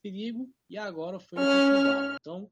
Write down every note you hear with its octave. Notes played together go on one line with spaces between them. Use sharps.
C#4 F6